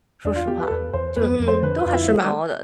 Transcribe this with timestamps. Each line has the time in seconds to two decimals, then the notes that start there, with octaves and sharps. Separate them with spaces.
0.25 E2 D4
0.36 F4
0.47 B3 G4
0.59 B4
0.67 A4
0.70 E2 B4
0.93 E2 C5
1.16 F2 B4
1.40 F2
1.48 C5
1.62 D3 B4
1.79 B4
1.86 F2 F4
1.93 E4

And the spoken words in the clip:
说实话。就嗯，都还？挺高的。